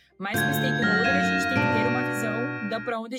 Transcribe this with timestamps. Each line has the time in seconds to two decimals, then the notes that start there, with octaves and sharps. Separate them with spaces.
0.34 D2 D3 F4 G6 G#6
0.82 F#3 F6 A#6
1.04 F#2 D#4 F5 G#6 D#7 E7
1.56 B2 D4 D7